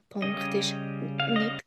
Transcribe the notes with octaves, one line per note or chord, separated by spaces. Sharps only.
C#3 G3 C#4 D#5
F5
D#5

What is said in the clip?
Punkt ist, nicht